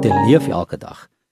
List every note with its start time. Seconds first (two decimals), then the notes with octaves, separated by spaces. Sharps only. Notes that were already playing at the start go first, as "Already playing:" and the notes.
Already playing: C#3 G3 A#3 C#4
0.11 G#5
0.16 A#5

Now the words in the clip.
te leef elke dag.